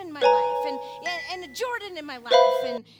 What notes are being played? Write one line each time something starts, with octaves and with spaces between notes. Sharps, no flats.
B4 C#5 G#5 A#5
B6
B4 C5 E5 F5 B5